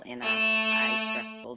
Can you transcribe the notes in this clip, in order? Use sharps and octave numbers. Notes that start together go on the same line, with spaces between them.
A3 E6